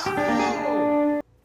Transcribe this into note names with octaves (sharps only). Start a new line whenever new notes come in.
G4
D4
A#3
G#4
D4